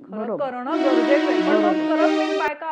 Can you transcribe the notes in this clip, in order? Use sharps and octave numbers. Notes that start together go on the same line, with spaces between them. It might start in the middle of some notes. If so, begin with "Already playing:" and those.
D#4 E4 F#4
G4 D#5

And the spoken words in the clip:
खरं. करणं गरजेचं आहे. पण मग. करत नाहीत बायका.